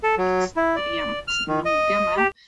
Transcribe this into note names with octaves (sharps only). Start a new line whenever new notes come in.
A4
F#3
E4
D5
F6
D#3
D#5
G4